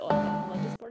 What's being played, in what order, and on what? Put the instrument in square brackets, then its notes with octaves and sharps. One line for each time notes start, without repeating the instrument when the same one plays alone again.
[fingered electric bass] F1 D#2 D#3 G#3 [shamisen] D4
[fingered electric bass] D3 G3